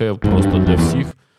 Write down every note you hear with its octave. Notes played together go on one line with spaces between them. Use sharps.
G#2
F#2
G2
F#2
F2
E2